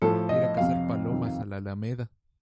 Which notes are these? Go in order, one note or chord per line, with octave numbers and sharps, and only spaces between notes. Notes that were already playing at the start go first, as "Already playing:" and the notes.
A2 F3 A4
D#5
F2 C3 F3 F5
F2 C3 D#3